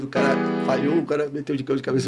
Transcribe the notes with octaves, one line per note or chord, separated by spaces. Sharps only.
E3 G3 B3 G#4 B4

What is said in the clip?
do cara falhou, o cara meteu de campo de cabeça.